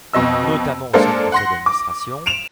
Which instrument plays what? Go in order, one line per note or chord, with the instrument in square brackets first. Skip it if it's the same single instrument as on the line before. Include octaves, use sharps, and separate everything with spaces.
[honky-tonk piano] F2 B2 D#5 E6
G#3 A#3 D4 A4 C5
F#5 C6 A#6
D6
D7 E7 F7